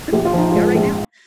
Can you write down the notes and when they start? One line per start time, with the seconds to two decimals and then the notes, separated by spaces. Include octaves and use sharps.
0.12 A#1 G4
0.25 F4
0.33 F3 D#4
0.51 G#2 F4
0.75 A#1